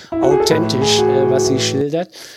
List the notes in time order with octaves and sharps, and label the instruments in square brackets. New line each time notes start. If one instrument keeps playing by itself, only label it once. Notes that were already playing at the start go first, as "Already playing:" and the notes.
[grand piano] E4
F#4
G#4
A4
A2 E3 B4
G#4
F#4
A2 E3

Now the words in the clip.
authentisch, äh, was sie schildert.